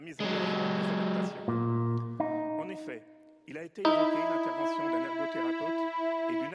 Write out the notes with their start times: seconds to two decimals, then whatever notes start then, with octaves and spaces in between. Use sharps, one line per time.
0.20 F#3 G#3
1.48 A#2
2.20 D#4
3.85 D#4 E4